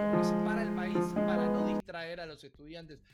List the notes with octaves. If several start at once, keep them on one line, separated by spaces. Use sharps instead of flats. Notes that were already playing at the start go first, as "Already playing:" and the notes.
Already playing: G#3
F3
F3
G#3
B3
D#4